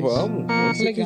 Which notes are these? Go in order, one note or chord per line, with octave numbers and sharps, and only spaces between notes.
B2 F3
A#3 C#7